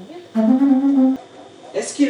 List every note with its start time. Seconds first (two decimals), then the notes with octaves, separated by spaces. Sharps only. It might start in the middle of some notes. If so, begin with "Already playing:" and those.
0.35 A3
0.47 C4
0.58 C#4
0.68 C4
0.80 C#4
0.95 C4